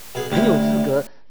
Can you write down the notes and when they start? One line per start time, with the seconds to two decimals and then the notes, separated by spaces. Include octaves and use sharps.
0.15 B1 B3 G#4
0.32 D2 G3 C#4 E4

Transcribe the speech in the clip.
很有资格